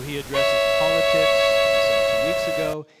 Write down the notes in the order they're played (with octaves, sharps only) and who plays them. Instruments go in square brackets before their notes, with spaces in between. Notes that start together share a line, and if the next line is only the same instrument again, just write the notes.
[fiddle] C#5 E5